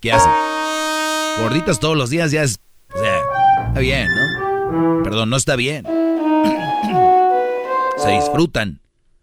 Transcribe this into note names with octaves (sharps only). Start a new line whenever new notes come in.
C#4 D#4 A#4 C#5
C#5
G5
A#1
A6
G4
E3
E4
D#4
G#5
F#4
B4
C5
D3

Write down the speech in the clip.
que hace gorditas todos los días ya es, o sea, está bien, ¿no? Perdón, no está bien. Se disfrutan,